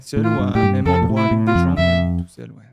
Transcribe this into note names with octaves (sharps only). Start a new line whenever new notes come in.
A2
F4
G2
A2 G4
G2
F2 A4
A#2
A2
E4
A2
F4
F2
F2 E5